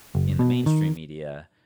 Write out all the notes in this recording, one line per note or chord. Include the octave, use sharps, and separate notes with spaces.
F#1
B2
D#3